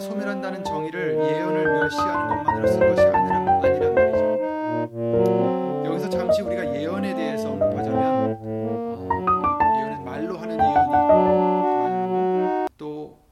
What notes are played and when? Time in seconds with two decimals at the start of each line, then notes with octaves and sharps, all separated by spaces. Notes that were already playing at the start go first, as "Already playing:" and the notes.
Already playing: G3
0.16 C4
0.41 G3
0.65 D#3 A5
0.90 D#3
1.16 D#4
1.40 D#3
1.65 D4 G6
1.82 F#6
1.90 D4
1.98 D#6
2.14 A2 C6
2.31 A#5
2.39 A2
2.48 A#5
2.64 F#3 C5
2.81 C5
2.89 F#2
2.98 D5
3.14 F#3 A5
3.30 A5
3.39 F#2
3.47 G5
3.64 F#4 C5
3.81 A#4
3.89 A3
3.97 C5
4.13 D#4 C5
4.38 D#4
4.63 A#2
4.88 A#2
5.13 F#3 A#4
5.38 C4
5.63 D3
5.88 F#3
6.12 A#3 C5
6.29 D#5
6.37 A#3
6.46 D5
6.62 G2 D5
6.87 C4
7.12 A3
7.37 G2
7.61 A2 D#5
7.78 F#5
7.86 C4
7.95 G5
8.11 A2
8.36 A2
8.61 A#3
8.86 F#2
9.10 F#3 A#5
9.27 D#6
9.36 D4
9.44 D6
9.60 A3 A5
9.85 F#2
10.10 A3
10.35 A3
10.59 D4 G5
10.76 F#5
10.85 D4
10.93 F#5
11.09 F#3 D#5
11.26 D5
11.35 D4
11.59 F#4
11.84 F#3
12.09 F#4
12.34 D#4